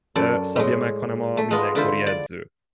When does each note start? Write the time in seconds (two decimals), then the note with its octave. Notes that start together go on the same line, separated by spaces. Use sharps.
0.15 F#2 A4 D5
0.56 A2 G#3
1.37 A3
1.51 G#3 B3 F4 D#5
1.75 D3 E4 F4 C5
2.07 D5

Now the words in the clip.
szabja meg, hanem a mindenkori edző.